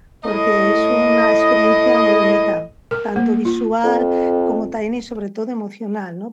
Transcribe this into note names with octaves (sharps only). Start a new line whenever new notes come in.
A2 D#5
A#4
A#3
F4
F2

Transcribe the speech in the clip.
porque es una experiencia muy bonita tanto visual como también y sobre todo emocional, ¿no?